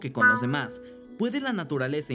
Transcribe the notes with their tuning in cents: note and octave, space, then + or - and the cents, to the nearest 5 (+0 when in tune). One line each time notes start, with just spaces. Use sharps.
B3 +5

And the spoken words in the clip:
que con los demás. ¿Puede la naturaleza